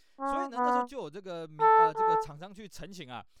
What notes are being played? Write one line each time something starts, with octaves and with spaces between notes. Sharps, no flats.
C#4
B3
A4
A4